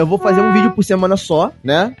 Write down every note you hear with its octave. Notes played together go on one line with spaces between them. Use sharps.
F#4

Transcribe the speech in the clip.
Eu vou fazer um vídeo por semana só, né?